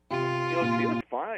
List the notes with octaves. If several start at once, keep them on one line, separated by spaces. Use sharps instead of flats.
C3 F4
A#2